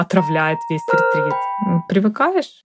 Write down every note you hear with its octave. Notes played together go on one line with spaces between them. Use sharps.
A#5
A#4 C5 A#5 F6
G5 B5